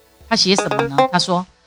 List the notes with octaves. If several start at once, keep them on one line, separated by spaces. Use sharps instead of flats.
G#3
G#3
A#3
C4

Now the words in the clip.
他写什么呢？他说